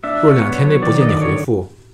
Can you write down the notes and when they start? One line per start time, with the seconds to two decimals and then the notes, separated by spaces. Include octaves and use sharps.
0.04 D4 E5
0.30 B3 C#5
0.56 F#3 C#5
0.82 D#3 D5
1.01 D#5
1.08 D3 D5
1.21 C#5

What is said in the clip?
：“若两天内不见你回复，